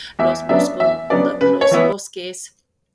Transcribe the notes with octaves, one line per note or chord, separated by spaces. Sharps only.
E2 E5
C#3 F#3 B3 D4 E5
E2 E5
C#3 F#3 B3 D4 D5
C#3 B4
C#5
E3 B3 E4